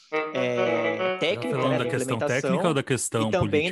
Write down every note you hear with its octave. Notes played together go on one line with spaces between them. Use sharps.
D#3
F#3
F#3
E3
D#3
E3
F#3
E3
D#3
E3
E3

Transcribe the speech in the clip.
é, técnica, né, da, da questão técnica ou da questão e também política?